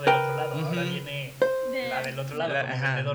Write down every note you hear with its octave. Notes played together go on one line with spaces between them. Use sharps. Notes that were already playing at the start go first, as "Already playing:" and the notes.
A#4 B4 G5
C5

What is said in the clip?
Del otro lado, ahora Ujú. viene De- la del otro lado, La- como ajá, vendedor.